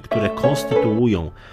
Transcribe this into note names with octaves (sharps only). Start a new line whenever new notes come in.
A3 E5
C#4 C#5
A4
C#4 B4